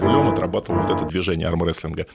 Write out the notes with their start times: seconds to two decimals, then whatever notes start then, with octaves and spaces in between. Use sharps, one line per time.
0.01 G1 G2 E3 A#3 E4
0.70 G1 G2 E3 A#3 E4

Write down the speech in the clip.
рулем, отрабатывал вот это движение армрестлинга.